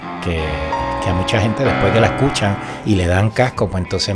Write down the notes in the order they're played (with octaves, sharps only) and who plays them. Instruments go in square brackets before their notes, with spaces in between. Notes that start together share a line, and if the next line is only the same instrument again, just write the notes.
[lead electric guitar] F2
A#3 C#4
[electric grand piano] A#5
[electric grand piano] C2 [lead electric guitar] D#4 C#5
[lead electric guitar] D2